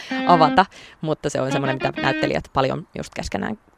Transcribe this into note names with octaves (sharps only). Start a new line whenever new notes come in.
C4
C#4
D#4
F4
D#4